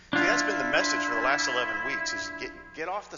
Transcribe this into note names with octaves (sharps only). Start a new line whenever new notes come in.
D4 E4 F4